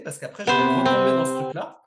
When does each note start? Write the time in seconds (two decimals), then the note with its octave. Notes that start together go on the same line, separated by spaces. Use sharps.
0.47 C3 B3 C5
0.85 C4